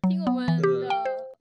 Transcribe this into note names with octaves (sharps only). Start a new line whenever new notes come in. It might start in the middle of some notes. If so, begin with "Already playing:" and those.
F#3
B3
E3
G4
G5
C5